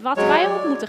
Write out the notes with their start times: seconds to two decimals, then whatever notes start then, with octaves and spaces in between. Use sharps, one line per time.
0.17 F#3 G#3 C#5
0.44 D5